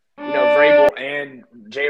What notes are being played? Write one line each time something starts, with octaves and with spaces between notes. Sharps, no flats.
D4